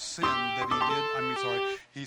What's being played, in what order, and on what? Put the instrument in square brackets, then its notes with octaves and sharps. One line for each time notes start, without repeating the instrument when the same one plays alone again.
[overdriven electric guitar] G4 [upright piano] C6 E6
[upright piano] C6
[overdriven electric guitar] A4 [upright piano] D6
[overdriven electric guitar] G4 [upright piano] A5 C6
[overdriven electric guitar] A4
G4